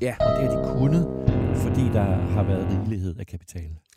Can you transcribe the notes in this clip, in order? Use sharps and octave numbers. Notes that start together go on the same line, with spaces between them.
D1 C2 D#5 E5
F1 G2 B3 D4